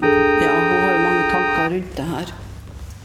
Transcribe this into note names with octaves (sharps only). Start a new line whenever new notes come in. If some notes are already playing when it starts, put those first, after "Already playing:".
D4 G#4 A4 G5 A#5 D#6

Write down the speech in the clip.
ja, hun har jo mange tanker rundt det her.